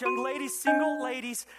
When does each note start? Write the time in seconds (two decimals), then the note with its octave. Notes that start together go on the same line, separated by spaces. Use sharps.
0.05 F#4 C6 D#7
0.67 D4 D#5 G#5 G6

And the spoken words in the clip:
young ladies, single ladies,